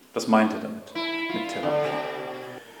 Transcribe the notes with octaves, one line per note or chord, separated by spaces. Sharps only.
E4
F4
D3
B2